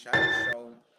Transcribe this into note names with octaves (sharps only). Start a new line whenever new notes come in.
A6